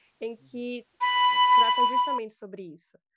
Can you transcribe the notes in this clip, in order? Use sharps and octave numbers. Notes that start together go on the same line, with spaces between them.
B5